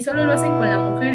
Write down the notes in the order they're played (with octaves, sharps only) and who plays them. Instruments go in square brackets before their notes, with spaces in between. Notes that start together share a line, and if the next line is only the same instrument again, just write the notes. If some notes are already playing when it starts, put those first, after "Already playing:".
[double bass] B2 E4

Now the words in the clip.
solo lo hacen con la mujer,